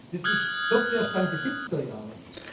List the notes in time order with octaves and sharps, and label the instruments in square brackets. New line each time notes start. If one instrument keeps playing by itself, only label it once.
[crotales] D#6 F6 F#6 G#6 F#7